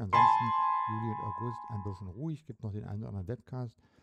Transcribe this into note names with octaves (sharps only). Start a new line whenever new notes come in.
G#5 A5 B5 C6